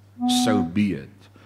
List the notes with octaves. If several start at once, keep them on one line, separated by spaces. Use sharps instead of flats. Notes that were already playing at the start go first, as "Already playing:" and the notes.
B3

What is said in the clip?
sou beet